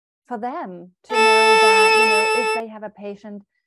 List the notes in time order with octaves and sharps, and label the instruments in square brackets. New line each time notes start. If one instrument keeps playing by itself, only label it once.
[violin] A4 E7